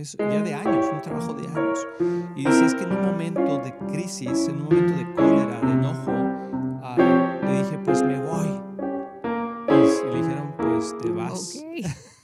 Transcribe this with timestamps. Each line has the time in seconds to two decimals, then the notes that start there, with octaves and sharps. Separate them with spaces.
0.19 G#3
0.65 E4 G4 C#5
1.11 A#3
1.55 E4 A#4 C#5
2.00 F3
2.45 C4 E4 A#4
2.90 G3
3.36 C#4 F4
3.81 G3
4.26 C#4 E4
4.71 F3
5.17 G#3 C#4 E4
5.62 C3
6.06 G3 C4 G4 A#4
6.53 C3
6.97 F3 C4 G4 C#5
7.42 G3
7.87 C4 F4 G#4
8.33 G3
8.79 C#4 G4
9.24 A#3
9.68 C#4 E4 G#4 C5
10.13 E3
10.59 A#3 E4 G#4
11.04 F3